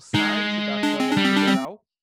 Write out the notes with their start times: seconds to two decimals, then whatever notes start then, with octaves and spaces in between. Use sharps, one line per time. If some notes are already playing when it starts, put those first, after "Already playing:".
0.14 G#3 D#4
0.83 D4
1.00 C4
1.11 D4
1.17 G3
1.24 C4
1.36 D4
1.48 C4